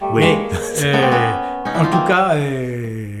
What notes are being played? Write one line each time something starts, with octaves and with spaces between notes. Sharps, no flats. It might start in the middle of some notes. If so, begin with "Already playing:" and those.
Already playing: G3 A3
G#3 A#3
A3 B3
A#3 C4
B3 C#4
C#4 D#4
D4 E4
D#4 F4
A#3 C4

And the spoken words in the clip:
Oui. Mais euh, en tout cas,